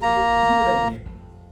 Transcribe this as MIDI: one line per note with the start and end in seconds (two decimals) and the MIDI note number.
0.02 0.88 58
0.02 0.88 82